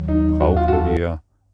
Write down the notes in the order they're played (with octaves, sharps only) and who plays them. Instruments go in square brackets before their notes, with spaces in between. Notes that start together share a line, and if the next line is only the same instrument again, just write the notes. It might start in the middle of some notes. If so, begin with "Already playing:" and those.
Already playing: [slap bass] D#2 D#3 F#3
[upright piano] D#4
F#4
F4
F#4
A4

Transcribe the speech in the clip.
brauchen wir